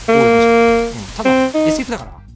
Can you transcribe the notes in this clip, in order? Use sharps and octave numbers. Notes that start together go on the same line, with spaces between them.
A#3
C4
D#4